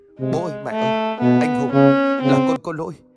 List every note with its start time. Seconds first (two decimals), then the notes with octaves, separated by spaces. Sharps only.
0.20 C3 G#3
0.70 A3
1.22 B2 B3
1.72 C#3 C#4
2.23 C#3 C4